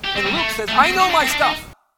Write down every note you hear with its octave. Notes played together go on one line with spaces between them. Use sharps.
G4
C4
G3
A3
A3
C4
D#4
D4
C4
D#4
D4
D#4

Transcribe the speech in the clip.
And Luke says, I know my stuff